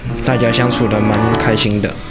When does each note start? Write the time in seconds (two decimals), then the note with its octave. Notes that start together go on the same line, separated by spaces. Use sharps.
0.10 A#2
0.30 F#3 D4
0.50 A#2 D4
0.71 E2 C#4
0.92 B2 B3
1.05 C#4
1.12 E2 D4
1.22 F#4
1.32 D3 E4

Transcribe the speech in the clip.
大家相处的蛮开心的。